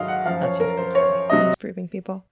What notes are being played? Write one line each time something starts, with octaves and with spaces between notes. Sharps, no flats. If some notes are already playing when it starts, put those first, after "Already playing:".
Already playing: G#2 D#3 F#3 D#5 F5
F#5
F#2 F3 F5
C#5
A#4
C5
C#5
C3 F#3 D#5